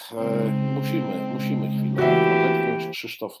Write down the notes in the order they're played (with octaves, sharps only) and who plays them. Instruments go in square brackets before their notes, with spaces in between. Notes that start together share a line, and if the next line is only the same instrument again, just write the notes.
[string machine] C#3 G#3 D#4 [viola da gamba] C4
[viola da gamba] E3 A3 A#3 [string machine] C4 [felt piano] F#4 E5 [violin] G4